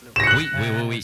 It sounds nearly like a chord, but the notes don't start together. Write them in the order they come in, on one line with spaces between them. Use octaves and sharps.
E7 A#6 C#7 F#6 F#7